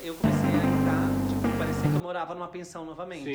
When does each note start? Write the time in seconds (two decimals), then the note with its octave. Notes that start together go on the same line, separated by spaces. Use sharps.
0.24 G1 G2 D3 A3
0.33 A#3
0.44 C4
0.54 D4
0.64 C4
1.44 A#3
1.84 D3